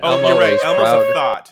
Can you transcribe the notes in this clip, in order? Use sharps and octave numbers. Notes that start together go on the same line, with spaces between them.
C#5
C#5
C5
D#5
C#5
C#5